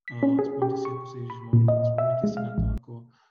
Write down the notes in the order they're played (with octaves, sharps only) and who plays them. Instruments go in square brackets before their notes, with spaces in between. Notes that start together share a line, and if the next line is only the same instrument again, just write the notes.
[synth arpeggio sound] B6
C#4
G#4
G4
C#6
B5
A#2
D#5
E5
G#3
F5
A1